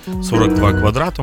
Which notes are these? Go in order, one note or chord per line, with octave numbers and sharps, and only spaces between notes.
F#3
B3 D#4 E4 F#4 A#4 B4
C2 F#2 A#4 F#6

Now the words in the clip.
42 квадрата.